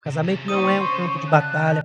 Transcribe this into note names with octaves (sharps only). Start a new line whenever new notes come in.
C3
C3 G#4
A#3 D#4 C5 C#6 D#6 D#7
C#3 B5
D5 A5 F#6